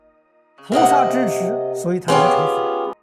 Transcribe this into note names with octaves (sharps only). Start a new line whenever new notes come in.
C3 A#3 D#5 F#5
G#3 B3 C#4 D#4 F4 G4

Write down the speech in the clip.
菩萨支持，所以他能成佛；